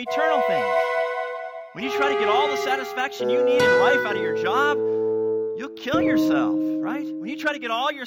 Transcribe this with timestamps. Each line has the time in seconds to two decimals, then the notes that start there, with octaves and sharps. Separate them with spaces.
0.06 B4 E5 F#5 C6
1.81 G4 G#4 F5
3.20 B2
3.59 B4
4.10 A2
5.94 D#4 C5